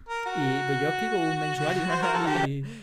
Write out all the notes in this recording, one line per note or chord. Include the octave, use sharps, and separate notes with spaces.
A#4
F#4
C5
A#4
A4
G4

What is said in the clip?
Y pues yo escribo un mensuario. Y...